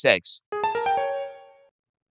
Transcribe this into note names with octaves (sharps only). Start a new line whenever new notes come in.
G#4
A5
A#4
G5
C#5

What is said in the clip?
sakes.